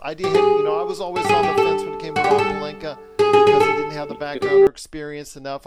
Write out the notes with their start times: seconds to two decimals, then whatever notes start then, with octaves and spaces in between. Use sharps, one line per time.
0.24 G4
0.34 G#4
1.16 A4
1.24 G4
1.29 G#4
1.43 G4
1.57 A4
2.16 F#4
2.24 G4
2.31 G#4
2.38 A4
3.19 G#4
3.33 G#4
3.47 G#4
3.60 A4
4.42 G4